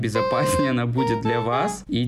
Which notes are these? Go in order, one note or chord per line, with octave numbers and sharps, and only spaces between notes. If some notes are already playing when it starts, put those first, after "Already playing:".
C5
A#4
A4
G#4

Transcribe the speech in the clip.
безопаснее она будет для вас, и